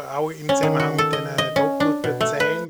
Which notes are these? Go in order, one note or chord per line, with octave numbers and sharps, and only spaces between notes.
C#4
D#3
F#4
A4
D#5
D#5
C#4
D4
B2
A3
B4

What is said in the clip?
auch im Zusammenhang mit den doppelten Zähnen,